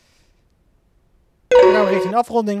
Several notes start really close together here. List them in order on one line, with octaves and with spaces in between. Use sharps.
B4 A#5 C#5 F#4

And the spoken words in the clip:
Dan gaan we richting de afronding.